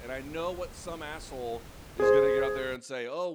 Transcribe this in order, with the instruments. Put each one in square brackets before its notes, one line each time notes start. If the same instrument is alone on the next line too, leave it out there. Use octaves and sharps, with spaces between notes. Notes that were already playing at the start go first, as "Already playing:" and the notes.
[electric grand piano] G#4 C5